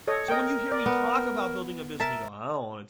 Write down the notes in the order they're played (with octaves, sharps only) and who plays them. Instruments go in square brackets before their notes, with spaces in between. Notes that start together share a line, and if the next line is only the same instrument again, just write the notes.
[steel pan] A4 C#5 D#5
[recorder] A#4 [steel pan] D#5 G5
[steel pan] D5
[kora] B3
[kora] A#4 E5 [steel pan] A5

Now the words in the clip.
So when you hear me talk about building a business, you go, I don't want